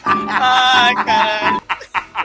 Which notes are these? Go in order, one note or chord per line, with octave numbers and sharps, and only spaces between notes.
D6
B5
A5
B5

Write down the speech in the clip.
Ai, caralho.